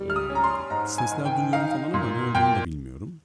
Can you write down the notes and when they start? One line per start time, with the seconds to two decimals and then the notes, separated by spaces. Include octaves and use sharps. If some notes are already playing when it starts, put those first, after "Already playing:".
Already playing: G3
0.10 F6
0.16 D#6
0.30 C#4
0.35 A#5
0.44 C6
0.70 G#2 A#5
0.98 G#5
1.11 D#3
1.26 G5
1.53 D#4 F5
1.94 A#2
2.35 A#2 G5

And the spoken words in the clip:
E, sesler duyuyorum falan ama ne olduğunu da bilmiyorum.